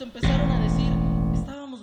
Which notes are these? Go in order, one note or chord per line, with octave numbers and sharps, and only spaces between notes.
E1 A1 C3